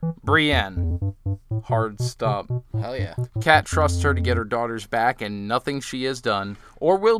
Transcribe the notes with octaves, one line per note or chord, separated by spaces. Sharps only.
E3
G2
E2
F2
E2
F2
G2
G2
A2
B2
A2
B2
C3
B2
A2
G2
B2
A2
G2
F2